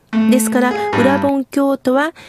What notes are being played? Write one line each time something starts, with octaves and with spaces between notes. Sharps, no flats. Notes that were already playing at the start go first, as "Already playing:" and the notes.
A3
G#4
G2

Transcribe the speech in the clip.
ですから、裏本教とは、